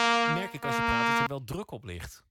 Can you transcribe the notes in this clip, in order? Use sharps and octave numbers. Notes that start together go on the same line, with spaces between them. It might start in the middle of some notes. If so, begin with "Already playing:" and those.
Already playing: A#3
A#3